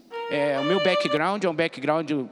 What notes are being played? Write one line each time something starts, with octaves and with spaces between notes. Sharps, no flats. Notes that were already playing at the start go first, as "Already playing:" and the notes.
A#4
D5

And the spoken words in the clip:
É, o meu background é um background,